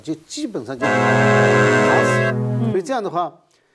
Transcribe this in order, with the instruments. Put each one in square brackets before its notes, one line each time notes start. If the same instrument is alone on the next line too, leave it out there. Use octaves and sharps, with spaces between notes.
[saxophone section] G#2 [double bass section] B2 G#3 [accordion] C5 C#5 E5